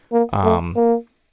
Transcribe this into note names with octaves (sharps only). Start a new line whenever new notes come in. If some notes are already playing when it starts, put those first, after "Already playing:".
A#3
A3
A#3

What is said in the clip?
Um,